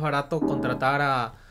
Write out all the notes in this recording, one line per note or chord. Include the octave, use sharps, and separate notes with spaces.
D#2 D#3 G#3 C#4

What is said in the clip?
barato contratar a,